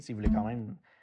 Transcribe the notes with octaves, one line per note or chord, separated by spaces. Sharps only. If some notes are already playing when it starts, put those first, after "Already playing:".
A3